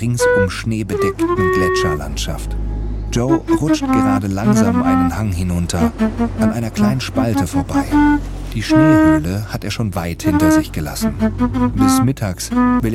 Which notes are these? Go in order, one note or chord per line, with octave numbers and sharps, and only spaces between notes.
B4
G#4
G4
E4
F4
F#4
E4
E4
D#4
C#4
C4
G#3
A3
A#3
B3
C4
A#3
A3
A#3
A3
G#3
C4
C#4
C#4
C#4
D4
D#4
D#4
D4
D#4
A3
A3
B3
C4
B3
C4
A#3
B3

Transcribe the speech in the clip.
ringsum schneebedeckten Gletscherlandschaft. Joe rutscht gerade langsam einen Hang hinunter, an einer kleinen Spalte vorbei. Die Schneehöhle hat er schon weit hinter sich gelassen. Bis mittags will